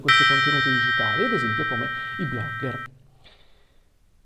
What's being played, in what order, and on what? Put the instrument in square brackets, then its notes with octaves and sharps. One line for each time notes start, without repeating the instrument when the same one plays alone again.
[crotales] E6 G6 A#6 B6 D7 G7